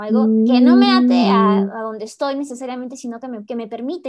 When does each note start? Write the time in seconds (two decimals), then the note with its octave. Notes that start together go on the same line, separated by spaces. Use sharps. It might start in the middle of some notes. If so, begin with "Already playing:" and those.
0.10 A3
0.48 B3
0.86 B3
1.23 G3